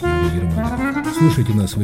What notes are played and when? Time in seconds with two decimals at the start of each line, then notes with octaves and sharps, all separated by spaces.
0.02 F4
0.55 A3
0.63 A#3
0.70 B3
0.77 C4
0.85 C#4
0.94 D4
1.04 D#4
1.14 E4